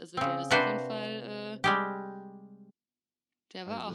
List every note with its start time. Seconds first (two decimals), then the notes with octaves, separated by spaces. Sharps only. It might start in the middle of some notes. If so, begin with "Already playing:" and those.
0.17 C#3 C4
0.51 C3 A#3 D4 F#4 B4 C5
1.64 G3 G#3 G4